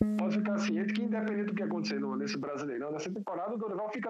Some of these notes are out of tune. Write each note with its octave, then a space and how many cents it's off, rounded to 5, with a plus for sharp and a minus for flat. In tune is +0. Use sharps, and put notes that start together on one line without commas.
G#3 +30